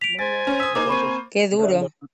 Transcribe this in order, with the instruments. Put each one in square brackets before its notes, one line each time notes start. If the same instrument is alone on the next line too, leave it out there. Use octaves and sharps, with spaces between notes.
[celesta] B6 D7 [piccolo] F7
[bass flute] C5 [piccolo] G#5 [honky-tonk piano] A6
[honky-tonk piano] C#4
[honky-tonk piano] D#6 E6 [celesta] B6
[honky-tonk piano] A#3 C5 [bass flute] D#4 [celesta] D6
[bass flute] C4 [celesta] B5 C#6 D#7